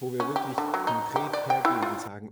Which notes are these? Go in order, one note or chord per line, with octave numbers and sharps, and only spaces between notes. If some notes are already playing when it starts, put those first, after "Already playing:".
C#4
G4
D3
F#3
D#4
G4
D5
G5
E4
F4